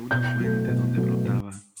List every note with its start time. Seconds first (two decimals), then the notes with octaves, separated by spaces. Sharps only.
0.11 B2 G6
0.40 F#3 A3
0.68 B2
0.96 F#3 A3
1.25 B2